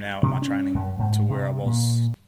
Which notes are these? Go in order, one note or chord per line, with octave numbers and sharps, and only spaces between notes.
C3
C#4
F#2
G#2
C3
A#2